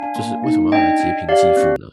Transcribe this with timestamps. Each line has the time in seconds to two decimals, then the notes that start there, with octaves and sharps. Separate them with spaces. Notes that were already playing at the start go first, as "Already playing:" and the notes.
Already playing: D4 F5 G#5
0.16 A#3
0.44 D#4
0.72 D4 D#5 G5
1.00 D4
1.29 G4 D5 F5
1.57 C4